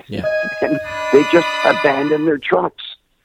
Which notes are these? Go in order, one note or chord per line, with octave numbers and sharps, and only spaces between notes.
D#5 G#5
D4 B5 D#6